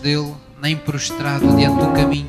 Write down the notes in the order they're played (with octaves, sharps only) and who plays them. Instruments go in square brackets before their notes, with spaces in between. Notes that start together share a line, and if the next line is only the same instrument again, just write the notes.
[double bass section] E2 A2 A3 [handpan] C#4 F4
[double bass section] D#3 C#4 [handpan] C4 F4